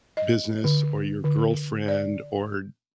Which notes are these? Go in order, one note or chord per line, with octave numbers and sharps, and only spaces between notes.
D#5
D3
D3
D5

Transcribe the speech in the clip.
business or your girlfriend or